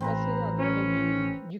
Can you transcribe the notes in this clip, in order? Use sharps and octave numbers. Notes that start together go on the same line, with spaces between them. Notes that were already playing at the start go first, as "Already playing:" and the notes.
A1 C4 B4 A#5
C#4